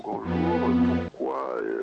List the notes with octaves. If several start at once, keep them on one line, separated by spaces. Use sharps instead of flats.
F2 B3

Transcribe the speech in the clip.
grand jour? Pourquoi